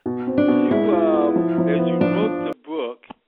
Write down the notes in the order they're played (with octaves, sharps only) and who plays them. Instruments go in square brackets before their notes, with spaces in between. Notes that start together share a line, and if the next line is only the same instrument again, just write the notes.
[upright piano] B2
C4
[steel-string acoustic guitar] D4
[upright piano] B2
[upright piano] G#3 [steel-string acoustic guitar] E4
[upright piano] F4
B3
F3
F3
B3
[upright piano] F3 [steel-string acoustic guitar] D4
[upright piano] F3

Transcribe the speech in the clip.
you, uh, as you wrote the book,